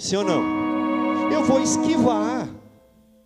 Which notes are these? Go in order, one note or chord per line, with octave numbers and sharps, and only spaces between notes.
G#2 B3 D#4 C#5